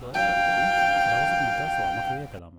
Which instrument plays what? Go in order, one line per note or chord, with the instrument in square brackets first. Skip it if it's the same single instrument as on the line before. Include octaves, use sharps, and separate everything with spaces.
[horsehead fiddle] F5 G5